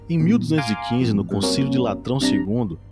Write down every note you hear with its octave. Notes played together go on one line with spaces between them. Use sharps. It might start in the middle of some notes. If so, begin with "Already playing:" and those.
A#1 E2
F5 G#5 A#5 C6 D6 F6
A1 F2
G2
C3 F#3 A#3 C#4
G2 C3 D4 A#5